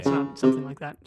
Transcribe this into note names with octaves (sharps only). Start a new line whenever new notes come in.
C#3
C3